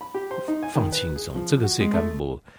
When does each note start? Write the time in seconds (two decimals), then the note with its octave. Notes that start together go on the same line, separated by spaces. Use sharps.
0.01 B5
0.14 G4
0.31 C5
0.48 D#4
0.63 G#5
0.75 D#3
0.92 B4
1.16 G#4
1.35 F3
1.63 F#4
1.80 G#3
1.94 A3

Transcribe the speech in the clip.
放轻松，这个事干不